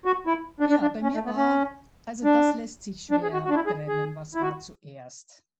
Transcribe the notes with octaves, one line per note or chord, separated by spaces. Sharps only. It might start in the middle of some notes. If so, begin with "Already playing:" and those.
F#4
E4
D4
D4
D4
C#4
A3
B3
C#4
D4
D4
G#4
F#4
F#4
D4
E4
G#4
G#4
E4
F#4